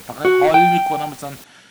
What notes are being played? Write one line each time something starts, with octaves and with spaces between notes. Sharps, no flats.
F#4
G5